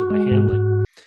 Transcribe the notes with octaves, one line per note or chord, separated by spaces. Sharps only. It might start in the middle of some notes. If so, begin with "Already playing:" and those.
Already playing: F#4
G#3
G#2
G#2